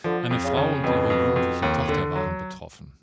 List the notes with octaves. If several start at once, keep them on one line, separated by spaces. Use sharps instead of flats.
D3 F3
F2
C#3
C#3
F2 B2
F2
F2
D#2
D3
F#3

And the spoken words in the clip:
Eine Frau und ihre jugendliche Tochter waren betroffen.